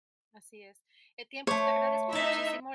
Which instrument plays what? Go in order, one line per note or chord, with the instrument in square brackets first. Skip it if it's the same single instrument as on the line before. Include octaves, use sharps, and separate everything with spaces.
[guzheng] A3 C5 [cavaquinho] C#5
[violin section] D#4 E5 [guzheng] E4 A5